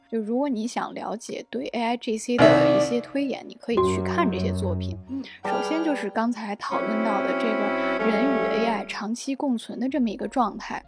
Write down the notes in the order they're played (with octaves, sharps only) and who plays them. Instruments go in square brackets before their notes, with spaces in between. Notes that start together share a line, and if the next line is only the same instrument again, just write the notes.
[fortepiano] C2 D#3 E5 [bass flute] D5
[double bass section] F#2 [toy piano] F#4
[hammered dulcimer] G3 [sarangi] G#4 [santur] B4 A5 B5 [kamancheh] G5 F6
[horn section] F#3 C4 C#4 E4
F3 G3 A3 C#4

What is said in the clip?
就如果你想了解对 AIGC 的一些推演，你可以去看这些作品。嗯，首先就是刚才讨论到的这个人与 AI 长期共存的这么一个状态。